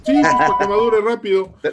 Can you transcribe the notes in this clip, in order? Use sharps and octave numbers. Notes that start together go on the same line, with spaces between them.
D#5
F#5
B5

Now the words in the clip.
Sí, pues para que madure rápido,